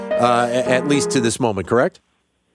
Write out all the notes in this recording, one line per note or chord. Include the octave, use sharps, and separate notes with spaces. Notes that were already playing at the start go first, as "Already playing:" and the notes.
Already playing: G3 A#3
D#5
D#5
F3 G#3 G#4
G#4